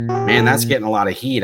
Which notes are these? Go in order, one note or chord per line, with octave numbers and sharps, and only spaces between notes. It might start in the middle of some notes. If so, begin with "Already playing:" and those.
Already playing: A#2
F#4
G4
G#4
A#2 A4